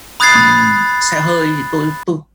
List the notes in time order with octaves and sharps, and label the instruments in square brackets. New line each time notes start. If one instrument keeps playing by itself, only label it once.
[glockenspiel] B5 D#6 F#6 G#6 A6 C7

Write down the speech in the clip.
bằng xe hơi thì tôi tôi